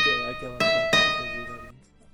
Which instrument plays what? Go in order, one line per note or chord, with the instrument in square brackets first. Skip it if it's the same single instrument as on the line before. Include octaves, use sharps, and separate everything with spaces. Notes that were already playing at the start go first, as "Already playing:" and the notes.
Already playing: [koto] D#5
E5
D#5